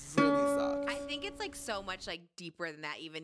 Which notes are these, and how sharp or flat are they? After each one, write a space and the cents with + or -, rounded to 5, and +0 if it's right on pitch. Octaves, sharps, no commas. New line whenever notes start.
C#4 +40